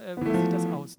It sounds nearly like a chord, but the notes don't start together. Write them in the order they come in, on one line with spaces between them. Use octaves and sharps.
B3 E3 A3 E4 F3